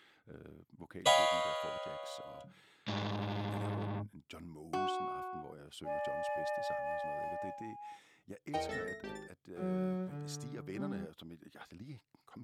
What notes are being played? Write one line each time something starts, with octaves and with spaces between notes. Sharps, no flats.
B4 C#5 D#5 F5 G5
G#2 G3
F#4
D5 G#5
E2 A#4 D#5 G5 C#7
G#1 A4 E5 E6 A6 A#6
A#6
G#1 G4 A5
A6
F#3
D3
G3